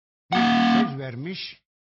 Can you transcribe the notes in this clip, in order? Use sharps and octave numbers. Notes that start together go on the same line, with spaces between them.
A#3 F#5